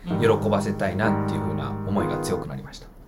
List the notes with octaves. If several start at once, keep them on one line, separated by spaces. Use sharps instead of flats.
G#2 D#3 G3
G#2 D#3 G3
D#3 B3 F4 G#4